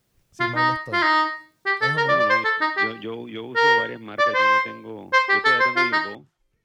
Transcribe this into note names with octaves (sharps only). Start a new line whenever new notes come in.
F4
D#4
F4
D#4
G4
A4
A#4
D5
D5
C5
A4
D#4
G4
A#4
D5
C5
C5
G4
A4
C5
F4
D#4